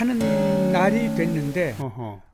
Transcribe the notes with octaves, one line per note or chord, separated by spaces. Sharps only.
D#3 A3 C#4 D4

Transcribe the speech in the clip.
날이 됐는데 어허.